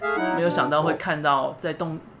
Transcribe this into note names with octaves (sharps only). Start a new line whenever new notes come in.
A3 G#4 E5 F5
F#3 D#4 E4 F#5
B2 D4
G#2 D3 D#3 F#3